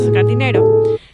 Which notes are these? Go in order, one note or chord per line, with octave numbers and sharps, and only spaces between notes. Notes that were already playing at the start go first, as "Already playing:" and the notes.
Already playing: A2 B3 G#4
A4